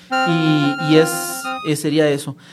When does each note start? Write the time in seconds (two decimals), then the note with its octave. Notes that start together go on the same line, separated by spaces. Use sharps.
0.11 C4 F6
0.28 F4
0.45 C4
0.61 C4
0.78 C4
0.95 F4
1.11 C4
1.27 C4
1.44 C4 D#6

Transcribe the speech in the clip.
y, y es, es- sería eso.